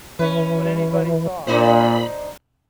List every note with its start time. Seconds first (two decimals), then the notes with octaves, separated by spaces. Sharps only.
0.19 E3 C#4 B4
1.47 A#2 D4 D#4 C5 B5